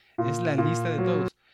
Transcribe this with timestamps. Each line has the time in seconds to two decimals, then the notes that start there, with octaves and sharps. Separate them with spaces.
0.18 A#2
0.58 A#2
0.98 F#3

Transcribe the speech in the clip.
Es la lista de todos.